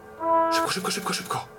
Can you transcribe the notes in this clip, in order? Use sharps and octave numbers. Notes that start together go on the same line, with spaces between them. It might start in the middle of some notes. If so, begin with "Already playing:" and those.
E4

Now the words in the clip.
Szybko, szybko, szybko, szybko.